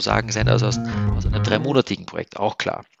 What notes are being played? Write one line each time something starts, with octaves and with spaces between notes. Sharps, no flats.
A#2
B2
A#2
G#2
F2
F#2
A#2
G#2
D#3